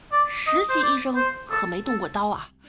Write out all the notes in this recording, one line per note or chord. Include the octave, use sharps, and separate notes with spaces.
D5
D#5
C5
D5
C5
A4
A4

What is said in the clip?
实习医生可没动过刀啊，